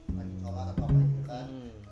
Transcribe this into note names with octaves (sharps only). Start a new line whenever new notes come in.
F#2
D#3
C#3